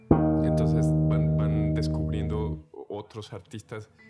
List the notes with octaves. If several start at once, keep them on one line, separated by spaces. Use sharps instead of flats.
D#2 D#3